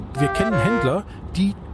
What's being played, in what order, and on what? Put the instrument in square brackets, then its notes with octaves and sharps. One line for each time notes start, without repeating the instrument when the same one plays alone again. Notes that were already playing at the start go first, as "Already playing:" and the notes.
[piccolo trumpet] G4 [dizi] F5
[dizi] E5
[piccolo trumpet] F4 [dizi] C#5
[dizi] A#4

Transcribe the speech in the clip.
wir kennen Händler, die